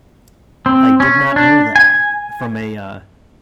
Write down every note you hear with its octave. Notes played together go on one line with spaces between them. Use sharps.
C4
C#4
D4
G#5